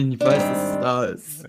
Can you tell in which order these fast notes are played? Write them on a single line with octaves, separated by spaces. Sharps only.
D4 D#3 G3 G#2 C4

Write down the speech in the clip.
ich nicht weiß, dass es da ist.